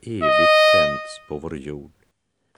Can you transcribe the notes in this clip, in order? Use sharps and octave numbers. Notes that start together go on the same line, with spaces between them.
D#5